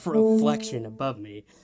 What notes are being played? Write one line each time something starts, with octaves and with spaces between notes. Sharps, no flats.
A3